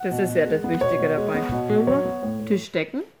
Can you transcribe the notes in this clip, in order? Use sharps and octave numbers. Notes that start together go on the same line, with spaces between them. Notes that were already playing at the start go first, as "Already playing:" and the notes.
Already playing: F#5
B2
B2
G#3
B3
B2 C#5
B2
G#3
B3
B2
B2
F#3 C#5
B3
A2
A2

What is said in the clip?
Das ist ja das Wichtige dabei. Mhm. Tischdecken?